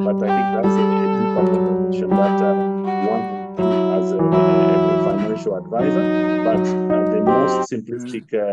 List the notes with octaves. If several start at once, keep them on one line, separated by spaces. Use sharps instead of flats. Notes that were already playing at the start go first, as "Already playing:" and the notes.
Already playing: G3
G4
G3 A4
F#3
G3 G4
F#4
F#3 E4
E3
F#3 E4
F#3 D#4
F#3
D#4
C4 G4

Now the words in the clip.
But I think that's a, a mm. deeper conversation that uh, one would give as a, a, a financial advisor. But uh, the most simplistic mm.